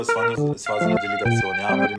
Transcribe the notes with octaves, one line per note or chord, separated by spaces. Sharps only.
A#4
D3
F5
F3 A3
F5
A#2 G5
G3 C4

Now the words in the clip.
es war, eine, es war so eine Delegation. Ja, haben wir den